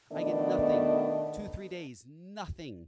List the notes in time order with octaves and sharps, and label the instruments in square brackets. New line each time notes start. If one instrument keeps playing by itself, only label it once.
[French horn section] B2 D#3 A3 B3 D4 D#5